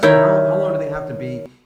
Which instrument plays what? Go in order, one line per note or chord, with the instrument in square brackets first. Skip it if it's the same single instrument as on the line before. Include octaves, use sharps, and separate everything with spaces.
[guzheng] D#3 E4 G5 [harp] A#4 C#5 E5